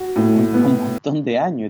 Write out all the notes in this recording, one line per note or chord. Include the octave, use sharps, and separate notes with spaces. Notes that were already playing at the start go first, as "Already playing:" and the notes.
Already playing: F#4
A2
B3